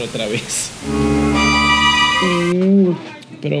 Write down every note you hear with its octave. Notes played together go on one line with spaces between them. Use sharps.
D2 C#3
B5 D6 D#6
C5